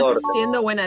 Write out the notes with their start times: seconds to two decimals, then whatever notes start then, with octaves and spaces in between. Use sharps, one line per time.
0.09 D4
0.24 F#4 A5 C#6
0.40 C#5